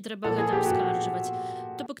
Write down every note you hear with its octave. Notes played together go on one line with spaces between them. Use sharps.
A#2 F3 A4
G#4
G4
F#4